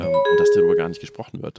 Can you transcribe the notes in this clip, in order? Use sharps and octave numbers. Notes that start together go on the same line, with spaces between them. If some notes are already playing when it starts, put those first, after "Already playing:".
C#5
B5
G#4